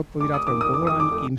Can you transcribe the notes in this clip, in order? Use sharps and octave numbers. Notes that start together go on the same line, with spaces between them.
F1 D6
D#6
D#3 D6
D#6
D6
F2
D#6
D6
A3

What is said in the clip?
odpovídá tvému povolání, kým